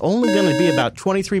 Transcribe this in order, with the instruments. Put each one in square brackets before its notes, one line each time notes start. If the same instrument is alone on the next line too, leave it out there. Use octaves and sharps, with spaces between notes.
[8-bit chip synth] D#4 C#5